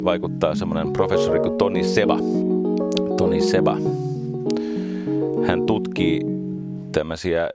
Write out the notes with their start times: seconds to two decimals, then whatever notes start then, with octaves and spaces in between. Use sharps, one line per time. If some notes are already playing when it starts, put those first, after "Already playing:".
Already playing: F#3 D#4 G#4
0.24 C#3
0.54 G#3
0.84 C#3 F#4
0.99 F#4 A#4
1.14 A#3 G#4 C#5
1.29 A#4 D#5
1.44 A#3 G#4 C#5
1.74 F#3 F#4 A#4
2.05 A#3 D#4 G#4
2.20 F#4
2.34 F#3 D#4
2.51 F#4
2.65 A#3 D#4 G#4
2.80 G#4 C#5
2.95 F#3 G#4 C#5
3.11 F#4
3.21 G#4
3.25 G#3 F#4 A#4
3.41 F#4
3.55 D#3 D#4
3.71 D#4
3.86 C#3 F#4
4.16 A#3
4.34 F#4
4.46 A#3 D#4 G#4
4.76 F#3
5.06 C#3 D#4 G#4
5.21 F#4 A#4
5.37 A#3 F#4 A#4
5.52 F#4 A#4
5.67 F#3 F#4
5.97 C#3 D#4 G#4
6.28 F#3
6.58 C#3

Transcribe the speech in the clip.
vaikuttaa semmoinen professori kuin Toni Seba. Toni Seba. Hän tutkii tämmöisiä